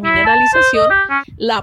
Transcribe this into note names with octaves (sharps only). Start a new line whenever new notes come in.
E4
A5
C5
D#5
G4
C#4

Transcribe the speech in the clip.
mineralización, la